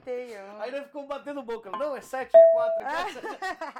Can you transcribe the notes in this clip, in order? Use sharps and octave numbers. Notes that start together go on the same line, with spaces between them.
C6
E5